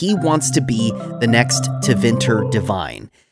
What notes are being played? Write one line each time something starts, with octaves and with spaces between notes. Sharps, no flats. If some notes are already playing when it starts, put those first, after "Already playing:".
G5
C3 F5
C3
G3
C5
D5
E3 E5
C3 F5
D5
C3 E5
G3 D5
C3 C5
A4
C3 B4